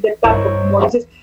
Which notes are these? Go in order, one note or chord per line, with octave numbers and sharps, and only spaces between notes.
G2 E4 A#4 C5 C#5 D#5 C#6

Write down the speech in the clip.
del taco, como dices,